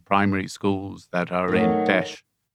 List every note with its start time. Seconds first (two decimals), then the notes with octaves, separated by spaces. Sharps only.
1.48 D#3
1.52 A3
1.55 F#3